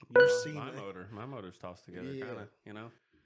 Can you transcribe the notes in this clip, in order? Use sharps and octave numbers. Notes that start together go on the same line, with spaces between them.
B4 F#6